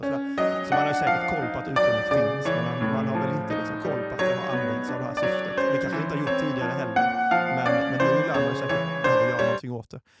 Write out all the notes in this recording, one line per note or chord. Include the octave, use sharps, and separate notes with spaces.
C#4
F#3 D#5
D4 F#5
F3 F5
D#4
F#3 D5
C#3 D5
E3 C#5
A2
F3
D#4
G3
F#3 C#5
B3
D4
D5
F#3 C#5
C#4 C5
E3
C4 C#5
F3
A#2 F#5
F3 F5
C#4 D5
E3 C5
C#3 C#5
E3 C#5
D4 C5
G3 C#5